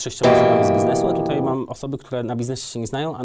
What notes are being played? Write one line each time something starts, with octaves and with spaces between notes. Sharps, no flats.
F#2 B2 E3 A#3 G4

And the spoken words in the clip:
sześcioma osobami z biznesu, a tutaj mam osoby, które na biznesie się nie znają, a